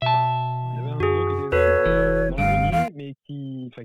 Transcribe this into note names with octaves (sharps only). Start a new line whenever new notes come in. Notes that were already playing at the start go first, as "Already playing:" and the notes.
B2 E5 A5
F#2 F#4 G#4
E2 F#4 A4 B4 C#5
F1 E3
D2 G2 F5 D7
E2 F5